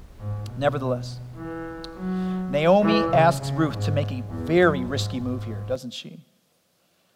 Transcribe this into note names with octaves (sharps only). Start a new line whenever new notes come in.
G#2
B2
E3
F#3
E3
C#3
C#3
G#2
E2
F#2
G#2
G#2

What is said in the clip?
Nevertheless, Naomi asks Ruth to make a very risky move here, doesn't she?